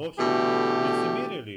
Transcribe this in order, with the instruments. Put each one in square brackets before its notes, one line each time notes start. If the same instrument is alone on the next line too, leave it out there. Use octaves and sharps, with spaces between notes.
[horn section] B2 D3 E3 A3 G4